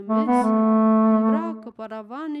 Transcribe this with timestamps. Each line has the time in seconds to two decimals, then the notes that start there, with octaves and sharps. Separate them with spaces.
0.09 A3
0.27 B3
0.43 A3